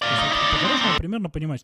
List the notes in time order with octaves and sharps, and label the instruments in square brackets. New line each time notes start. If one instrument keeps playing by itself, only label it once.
[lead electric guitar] D5 F5
D#4
E4 D5
D4 D#4
C4
A#3 A4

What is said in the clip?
То есть вот по-хорошему примерно понимать.